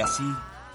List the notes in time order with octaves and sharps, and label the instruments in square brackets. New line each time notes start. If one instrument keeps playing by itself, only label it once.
[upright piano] E6